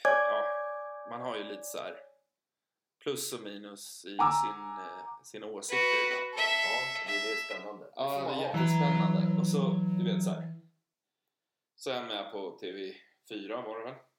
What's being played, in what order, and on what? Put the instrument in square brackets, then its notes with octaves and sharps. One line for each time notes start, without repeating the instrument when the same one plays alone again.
[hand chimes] C#5 D5 G#5 D6 G#6
[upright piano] F#5 G#5 A#5 D6 E6
[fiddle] F#4 B4
A4 E5
E5
[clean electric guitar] E3 [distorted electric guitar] F#3 A#5